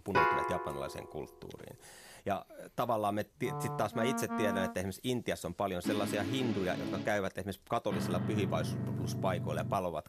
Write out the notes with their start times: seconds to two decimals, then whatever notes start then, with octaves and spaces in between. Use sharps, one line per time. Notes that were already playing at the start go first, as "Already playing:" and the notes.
0.15 F4 F#4 G#4 B4
3.38 D3
3.89 A#3
4.28 A#3
5.84 A2 D3 G#3 C#4 E4
7.92 G2 B2 D3 F#3 G3 A3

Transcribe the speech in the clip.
punoutuneet japanilaiseen kulttuuriin. Ja tavallaan me, sitten taas mä itse tiedän, että esimerkiksi Intiassa on paljon sellaisia hinduja, jotka käyvät esimerkiksi katolisilla pyhivaisuuspaikoilla ja palovat